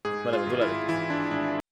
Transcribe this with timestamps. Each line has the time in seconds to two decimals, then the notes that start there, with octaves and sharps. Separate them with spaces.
0.05 G#2 G#4
0.33 F4
0.47 G#1
0.61 E4
0.89 E3 E4
1.10 D4
1.31 G#1 D4